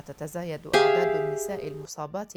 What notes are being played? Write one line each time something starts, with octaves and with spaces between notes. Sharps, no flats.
G4 G#4 E5 F5